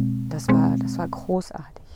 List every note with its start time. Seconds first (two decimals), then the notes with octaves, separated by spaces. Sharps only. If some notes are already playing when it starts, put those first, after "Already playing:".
Already playing: B2 G#3 C4
0.48 B2 G#3 C4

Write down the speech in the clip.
Das war, das war großartig.